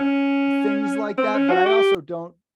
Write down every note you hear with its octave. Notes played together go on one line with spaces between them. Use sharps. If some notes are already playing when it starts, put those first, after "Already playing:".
Already playing: C#4
C4
C#4
F#4
G4